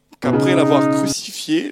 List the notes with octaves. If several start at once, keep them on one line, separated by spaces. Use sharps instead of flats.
B2
C#3 D#4